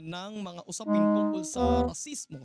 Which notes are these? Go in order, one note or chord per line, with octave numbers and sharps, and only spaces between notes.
G#3 D#4
D#2 B3